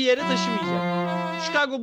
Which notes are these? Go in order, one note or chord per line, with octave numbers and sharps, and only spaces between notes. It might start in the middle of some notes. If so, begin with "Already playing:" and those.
F#3 E4
F3 F4
E4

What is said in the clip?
yere taşımayacak. Chicago